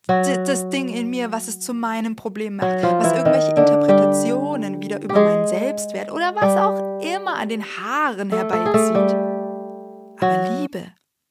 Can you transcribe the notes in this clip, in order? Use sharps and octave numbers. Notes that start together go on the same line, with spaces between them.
F#3 F#4
F#3 F#4
F3 F4
E3 E4
D#3 D#4
D3 D4
G3 G4
G4
G#3 G#4
G3 G4
A3 A4
A3 A4
G#4
A3 A4
G3 G4
F#3 F#4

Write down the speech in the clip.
das Ding in mir, was es zu meinem Problem macht, was irgendwelche Interpretationen wieder über meinen Selbstwert oder was auch immer an den Haaren herbeizieht. Aber Liebe